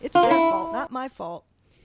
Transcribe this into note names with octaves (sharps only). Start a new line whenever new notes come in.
F4
A#3
E4